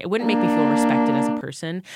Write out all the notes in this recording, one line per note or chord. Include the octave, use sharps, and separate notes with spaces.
A#3 D4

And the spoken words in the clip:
It wouldn't make me feel respected as a person.